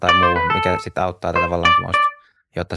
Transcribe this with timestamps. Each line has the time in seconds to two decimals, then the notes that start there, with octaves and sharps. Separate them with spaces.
0.09 D5
0.23 C5
0.36 B4
0.50 A4
1.36 C5
1.65 D5
1.94 D5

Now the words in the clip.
tai muu, mikä sitten auttaa tätä vallankumousta, jotta